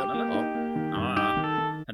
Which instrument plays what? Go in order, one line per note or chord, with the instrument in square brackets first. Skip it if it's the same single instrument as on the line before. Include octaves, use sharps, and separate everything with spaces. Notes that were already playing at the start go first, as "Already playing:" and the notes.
Already playing: [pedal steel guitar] G4
[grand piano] A#3
D#4
A#3
D#3
G2
[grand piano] D#4 [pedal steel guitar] G4
[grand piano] D#3
[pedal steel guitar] A4
[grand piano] D#3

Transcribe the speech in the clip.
ja, eller? Ja. Ja, ja.